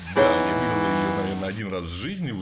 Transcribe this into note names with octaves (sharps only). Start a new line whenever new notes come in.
E2 E3 D#4 G#4 C#5 G7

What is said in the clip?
Да, я видел ее, наверное, один раз в жизни.